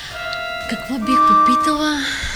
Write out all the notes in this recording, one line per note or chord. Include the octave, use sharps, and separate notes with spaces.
E5 F5
D#4 D6